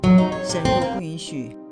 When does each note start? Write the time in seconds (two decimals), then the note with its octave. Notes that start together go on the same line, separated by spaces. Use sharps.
0.04 F#3
0.18 D#4
0.32 C#5
0.49 C3
0.65 C4
0.82 A#3